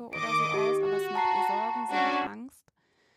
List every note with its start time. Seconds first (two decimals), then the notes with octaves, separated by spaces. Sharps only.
0.13 D#3 D#5 D6 D7
0.54 G4
0.83 F#4
1.15 A5 A#5 C7
1.90 C#4 D4 F#4